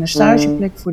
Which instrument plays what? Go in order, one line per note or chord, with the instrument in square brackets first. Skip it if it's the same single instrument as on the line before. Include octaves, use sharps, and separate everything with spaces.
[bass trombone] D3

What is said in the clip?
een stageplek voor